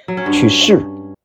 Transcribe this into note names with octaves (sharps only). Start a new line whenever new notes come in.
F#3
C#4
G2